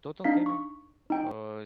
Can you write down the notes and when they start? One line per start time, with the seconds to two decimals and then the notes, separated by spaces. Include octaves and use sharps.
0.24 D4 D#4 F5 B6
0.46 C#6
1.10 D#4 G5